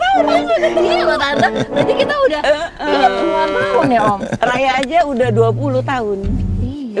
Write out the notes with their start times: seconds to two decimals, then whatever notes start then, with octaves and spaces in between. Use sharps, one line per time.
0.15 E3 G#3 A#3 D4
0.57 E3 A#3 F4
1.31 A3
1.69 B2 D#3 A3 B3 C#4
2.87 G3
5.22 A#2
6.23 E1 F#2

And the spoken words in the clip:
tahun? Iya loh Tante. Berarti kita udah iya puluhan tahun ya Om. Raya aja udah 20 tahun. Iya.